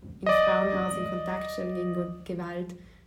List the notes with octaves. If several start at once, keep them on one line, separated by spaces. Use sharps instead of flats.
D5 D#5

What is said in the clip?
in Frauenhaus, in Kontaktstellen gegen Gewalt,